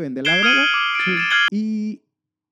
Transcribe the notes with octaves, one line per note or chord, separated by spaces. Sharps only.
F#6 G#6 C7 D7 E7 G7
D#6 F6 G#6 C#7 D#7 F#7
D6
A6 D7
A6 E7
F6 F#6 G#6 C7 F#7 G7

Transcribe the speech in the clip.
vender la droga Sí. y